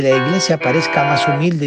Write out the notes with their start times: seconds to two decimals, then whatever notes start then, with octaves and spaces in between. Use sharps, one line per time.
0.12 C3 F#4
0.62 G2 E3
0.96 F5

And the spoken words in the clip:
la Iglesia parezca más humilde